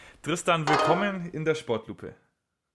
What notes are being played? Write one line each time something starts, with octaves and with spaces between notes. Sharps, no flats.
G4
G#4
D#5
F4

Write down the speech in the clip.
Tristan, willkommen in der Sportlupe.